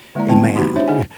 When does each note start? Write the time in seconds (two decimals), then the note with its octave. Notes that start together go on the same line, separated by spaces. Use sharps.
0.15 D3 G#3 A#3 E4 D5 A#5
0.29 D3 F3 B3 C4 E4 A5
0.42 F#5
0.56 D3 A#3 D#4 F#4 G4 C6
0.76 D4 E4 C5 C#5 E5
0.88 D#4 G#4 D#5 F#5 G#5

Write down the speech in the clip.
Amen.